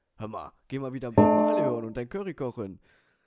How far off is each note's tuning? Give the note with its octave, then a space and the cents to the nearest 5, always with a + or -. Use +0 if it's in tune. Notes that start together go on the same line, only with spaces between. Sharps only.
A3 -30 D4 +35